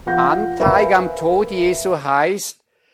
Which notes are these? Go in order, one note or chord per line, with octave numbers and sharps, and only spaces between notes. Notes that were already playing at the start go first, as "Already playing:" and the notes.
F3 F5 F#5 G6 A#6
A#4 B4 E5 F5 G#5 B5